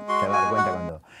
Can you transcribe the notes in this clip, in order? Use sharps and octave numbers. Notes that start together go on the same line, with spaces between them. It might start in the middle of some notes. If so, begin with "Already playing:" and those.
Already playing: G#3
F#4 C6
F#4
G#5
G#3
F#5
G#3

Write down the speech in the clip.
se va a dar cuenta cuando